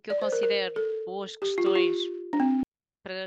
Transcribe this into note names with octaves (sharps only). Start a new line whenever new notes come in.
D5
C5
A#4
A#4
A4
G4
F4
G4
F4
D4
C4